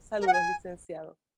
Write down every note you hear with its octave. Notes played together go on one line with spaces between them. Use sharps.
A#4
F#5
G#5